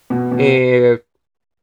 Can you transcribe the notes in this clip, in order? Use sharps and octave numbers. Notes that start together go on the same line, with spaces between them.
B2
B2